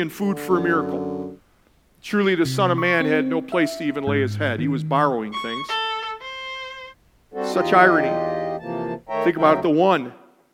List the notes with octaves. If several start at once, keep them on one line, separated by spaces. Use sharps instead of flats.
D3
F#2
C3
C#6
C4
E5
G#2
D#3
C#6
A4
C5
G3 C4 D4 F#4 A4
E2 D#4 F4 G4 D#5
C3 E3 F3 A#3 A5
D#3 A3 C#5 E5 G5 A#5
D2 C#3 F#3 A#4 E5 G5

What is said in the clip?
and food for a miracle. Truly, the Son of Man had no place to even lay his head. He was borrowing things. Such irony. Think about it the one